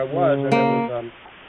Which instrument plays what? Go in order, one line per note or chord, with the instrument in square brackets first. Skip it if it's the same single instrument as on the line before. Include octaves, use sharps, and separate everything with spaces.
[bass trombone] C#3
[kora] A#3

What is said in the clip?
I was, and it was um,